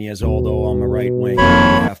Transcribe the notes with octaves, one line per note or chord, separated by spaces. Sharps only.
D#2 B2
F1 F2 D#3 A#3 C#5 B5